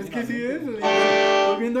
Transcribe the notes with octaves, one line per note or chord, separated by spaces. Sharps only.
A3 D4 G4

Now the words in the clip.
es que sí es. Bueno, volviendo